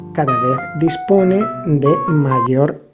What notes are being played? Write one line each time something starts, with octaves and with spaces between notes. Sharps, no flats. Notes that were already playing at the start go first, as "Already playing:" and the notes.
Already playing: G2 D3 F3
D#5
F5
F#5
C2 B2 F5
E5
C#5
A#4
C5